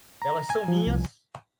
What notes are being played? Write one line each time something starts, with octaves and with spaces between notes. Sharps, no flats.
A#5
G#5
F3
C2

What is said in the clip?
elas são minhas,